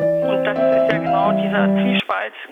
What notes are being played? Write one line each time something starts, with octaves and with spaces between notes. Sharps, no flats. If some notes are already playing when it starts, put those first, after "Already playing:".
Already playing: E3 D5
C4
C4 E5
E5
E3
F5
G3 E5
G3